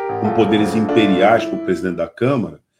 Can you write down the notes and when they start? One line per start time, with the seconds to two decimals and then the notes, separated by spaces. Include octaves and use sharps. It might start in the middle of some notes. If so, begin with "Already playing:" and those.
Already playing: G4 A#4
0.09 A1
0.24 E2 F4 A4
0.41 E1
0.57 F2
0.73 D3
0.89 A3 D4 F4
1.05 G1
1.21 E4